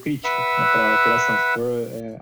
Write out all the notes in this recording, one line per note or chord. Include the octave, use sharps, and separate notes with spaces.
B4 E5 F#5 E6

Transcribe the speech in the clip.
crítica né, para a operação. Se for é,